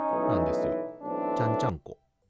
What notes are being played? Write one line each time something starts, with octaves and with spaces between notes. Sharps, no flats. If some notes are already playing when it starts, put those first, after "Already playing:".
Already playing: C#4 D#4
B1 A2 E3
B1 A2 E3 C4 D4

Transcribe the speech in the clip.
なんですよ。ちゃんちゃんこ。